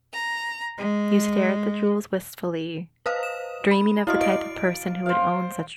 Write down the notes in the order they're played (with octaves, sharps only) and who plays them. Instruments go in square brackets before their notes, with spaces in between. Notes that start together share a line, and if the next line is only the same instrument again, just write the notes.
[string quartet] A#5
G#3
[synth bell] B4 C5 F5 [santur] D#5
[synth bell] E7
B5
[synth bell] E4 F#4 D#5 [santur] F5
[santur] D5 [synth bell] D7
[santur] C5 F5